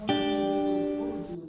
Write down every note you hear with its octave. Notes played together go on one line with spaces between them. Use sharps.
D4 G4